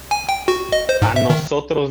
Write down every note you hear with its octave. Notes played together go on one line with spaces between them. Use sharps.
G#5
G5
F#4
D#5
C5
G#2
E5
D#3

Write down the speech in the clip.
a nosotros